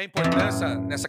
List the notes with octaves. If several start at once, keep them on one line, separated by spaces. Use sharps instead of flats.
E3
F2
F#2
A2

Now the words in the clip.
a importância nessa